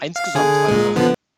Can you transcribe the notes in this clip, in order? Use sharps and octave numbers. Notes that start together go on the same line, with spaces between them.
F5
D3 G#4 G#5
A#2 G#3
D3 F3 B3